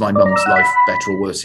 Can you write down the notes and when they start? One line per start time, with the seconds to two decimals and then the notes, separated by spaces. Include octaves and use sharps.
0.16 D5
0.26 A#5
0.36 E6
0.46 F#5
0.56 B5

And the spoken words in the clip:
my mum's life better or worse